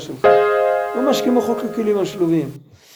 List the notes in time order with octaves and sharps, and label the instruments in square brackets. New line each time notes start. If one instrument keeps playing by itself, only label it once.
[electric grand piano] G#4 C5 D#5 F5